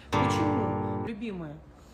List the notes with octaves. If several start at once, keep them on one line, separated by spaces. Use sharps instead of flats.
G2 A#2 D3 D4